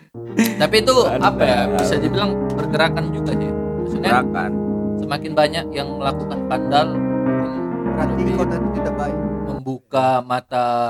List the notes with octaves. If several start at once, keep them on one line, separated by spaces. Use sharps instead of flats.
A#2
G3
D4
C2
A#2
G3
D4
C2
G3
D4
G#4
C3
G3
D4
G#4
C3
D#3
G#3
D#2
D#2
D#3
G#3
D#2
D#2
F3
G#3
G#2
G#2
F3
G#3
G#2
G#2
D#3
G3
D4
D#2
D#3
G3
D4
D#2
G3
C4
D#4
C3
G3
C4
D#4
C3
C3
F3
A#3
C2
C3
F3
A#3
C2
G#3
D4
G4
D#3
G#3
D4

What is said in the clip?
Tapi itu apa ya? Bisa dibilang pergerakan juga sih. Maksudnya Gerakan. semakin banyak yang melakukan vandal mungkin berarti lebih kota itu tidak baik membuka mata